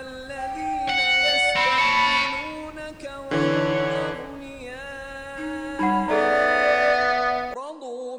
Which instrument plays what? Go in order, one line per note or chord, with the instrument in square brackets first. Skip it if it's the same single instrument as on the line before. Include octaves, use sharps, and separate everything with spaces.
[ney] G5
[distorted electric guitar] F#5
[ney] D5
[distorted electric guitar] C4 [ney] B5
[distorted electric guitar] C#5 A5
[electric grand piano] D3 E3 [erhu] C#5
[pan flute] D#4
[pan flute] G3 [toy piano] D#4 F#5 [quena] B5
[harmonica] B3 [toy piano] G#4 A4 A#5 [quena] D5 [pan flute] E5